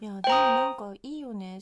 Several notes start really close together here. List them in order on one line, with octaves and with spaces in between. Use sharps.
G5 C5 A#5 D#6